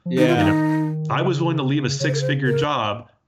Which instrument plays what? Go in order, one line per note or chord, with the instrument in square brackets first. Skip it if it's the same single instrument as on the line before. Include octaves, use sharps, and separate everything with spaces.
[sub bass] F3
[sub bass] D#3 [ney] D#4
[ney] F4
D#4
[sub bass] C#3
[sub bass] C#3 [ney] C#5
[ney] C5
A#4
C5
A#4